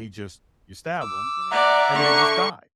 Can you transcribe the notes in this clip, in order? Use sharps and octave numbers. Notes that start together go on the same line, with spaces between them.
D6 E6
D5 E5 F#5 A#5
D3 C#6